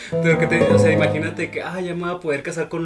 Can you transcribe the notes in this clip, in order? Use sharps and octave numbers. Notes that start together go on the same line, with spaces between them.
E3
D#2
D#2
C#5
G#2 B4
D#3
D#4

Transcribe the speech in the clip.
Pero que te, o sea, imagínate que, ah, ya me voy a poder casar con